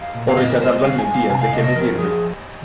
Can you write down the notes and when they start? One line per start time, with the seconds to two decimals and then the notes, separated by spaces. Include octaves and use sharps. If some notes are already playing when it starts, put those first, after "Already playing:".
Already playing: F5
0.15 A#2
0.30 F5
0.37 A#2 D#5
0.50 A#4
0.61 G#3 C5
0.72 D#5
0.84 G#3 F5
0.98 G#5
1.07 G#3
1.14 F5
1.30 C3 G#5
1.42 F5
1.53 C3 D#5
1.64 D#5
1.75 F3 A#4
1.98 F3 G#4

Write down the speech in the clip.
o rechazando al Mesías, ¿de qué me sirve?